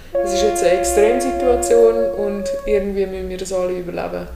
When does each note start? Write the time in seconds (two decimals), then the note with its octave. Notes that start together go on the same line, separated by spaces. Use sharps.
0.15 F4 C#5